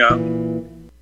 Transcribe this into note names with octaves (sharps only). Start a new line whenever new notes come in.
A#2 E3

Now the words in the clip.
Uh,